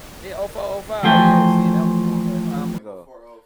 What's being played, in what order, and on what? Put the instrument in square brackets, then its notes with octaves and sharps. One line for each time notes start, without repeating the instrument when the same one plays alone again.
[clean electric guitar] E3 F3 A3 C5 G5 G#5